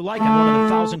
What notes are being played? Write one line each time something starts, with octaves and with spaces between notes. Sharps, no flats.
A3 A4